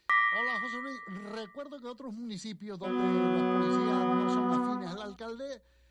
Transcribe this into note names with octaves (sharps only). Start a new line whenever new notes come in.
D6 A#6 B6
F#3 B3